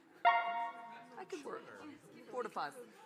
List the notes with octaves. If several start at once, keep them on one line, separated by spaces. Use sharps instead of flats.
F5 A#5 C#6